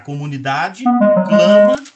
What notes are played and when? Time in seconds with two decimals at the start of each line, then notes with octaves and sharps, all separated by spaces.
0.85 B3
1.01 G#3
1.16 F#3
1.32 G#3
1.47 G#3